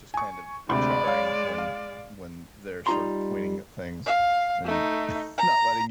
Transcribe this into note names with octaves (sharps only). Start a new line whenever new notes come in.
G#5 C#6
D2 C3 G#3 D5 B5
C#5 F5
F5
G3 D#4 F4 A#5 C6
F5
A3 D#4
A#5